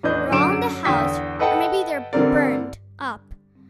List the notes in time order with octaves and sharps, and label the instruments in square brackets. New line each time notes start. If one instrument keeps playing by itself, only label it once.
[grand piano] E2 A2 D4 B4 D#5 G6
F#2 D3 F#3 D6 D7 E7
E2 D3 G5 D#6 E6 B6
A4 B4 D#5 F#5 G5 A5
D3 E3 G3 C4 A#4 D5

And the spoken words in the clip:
They're all in the house, or maybe they're burned up.